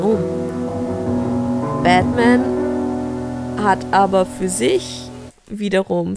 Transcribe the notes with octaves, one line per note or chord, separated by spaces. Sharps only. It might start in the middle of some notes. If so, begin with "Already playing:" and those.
Already playing: E3
F#2
B3
B3
G#1
F#2
E1
E1
E2
D3
E2
E1
B2
F#4
D4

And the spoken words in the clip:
um. Batman hat aber für sich wiederum